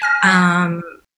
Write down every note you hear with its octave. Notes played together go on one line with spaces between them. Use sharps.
G#5 F6 A#6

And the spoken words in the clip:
um,